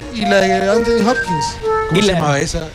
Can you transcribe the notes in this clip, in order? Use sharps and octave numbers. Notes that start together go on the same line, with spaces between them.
F5
F5
A#4
G6
A#5
A4